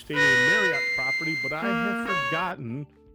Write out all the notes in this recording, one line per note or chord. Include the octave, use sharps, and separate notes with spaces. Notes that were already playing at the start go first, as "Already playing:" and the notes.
B4 A#6
C7
A#3
C#5